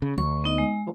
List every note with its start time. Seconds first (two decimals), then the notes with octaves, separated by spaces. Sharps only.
0.02 C#3
0.18 D2 C#6
0.44 B3 D#4 D#5
0.58 G#3